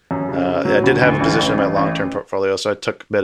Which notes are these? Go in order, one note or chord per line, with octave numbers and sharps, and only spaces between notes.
F#2
C#3
C#3
F#3
D2
D2
A1
A1
A1
A1